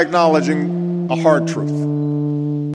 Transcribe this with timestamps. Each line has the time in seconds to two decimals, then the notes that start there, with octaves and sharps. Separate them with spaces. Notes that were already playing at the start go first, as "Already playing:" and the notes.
0.16 F3
1.09 E3
1.55 D3